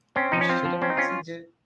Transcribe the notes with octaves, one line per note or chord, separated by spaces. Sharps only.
C4 C#4
F3 D#4
C#4
C4 F4
F3
C4 C#4
D#4
C#4 F4